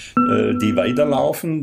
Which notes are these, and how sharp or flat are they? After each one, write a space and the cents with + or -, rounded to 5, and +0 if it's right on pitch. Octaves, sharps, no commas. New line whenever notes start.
B3 +0 E6 +30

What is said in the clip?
äh, die weiterlaufen.